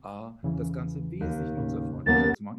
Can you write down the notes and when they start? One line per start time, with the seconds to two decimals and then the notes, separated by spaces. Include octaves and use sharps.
0.43 E2 C#3 E3
1.21 D#2
1.57 A2 C#3
2.06 D#2 G#3 A#3 B3 C#4 A6